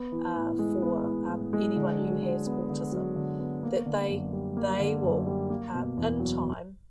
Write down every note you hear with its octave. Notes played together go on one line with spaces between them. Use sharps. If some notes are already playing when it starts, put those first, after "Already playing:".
Already playing: B3
E3
A2
G#3
B3
E3
A2
G#3
D3
F#3
D3
B3
D3
F#3
D3
B3
A#3
D3
F#2
G3
A#3
D3
F#2
G3
A#3
B2
E2
F#3